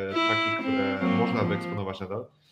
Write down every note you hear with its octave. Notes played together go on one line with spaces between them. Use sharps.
E4
C4
F#3 A#3 C4
F3